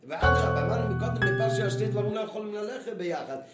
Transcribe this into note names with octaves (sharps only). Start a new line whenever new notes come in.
E2 B2 A4 C5 C#5 F#5 C#6 F#6
C#3 G4 G#6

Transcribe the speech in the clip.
ואדרבה, אמרנו מקודם בפרשה שתי דברים לא יכולים ללכת ביחד.